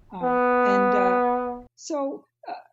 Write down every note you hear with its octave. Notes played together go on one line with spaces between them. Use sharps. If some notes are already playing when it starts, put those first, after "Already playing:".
B3